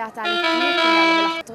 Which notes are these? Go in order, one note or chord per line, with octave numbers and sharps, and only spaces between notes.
F4
E4
F4
E4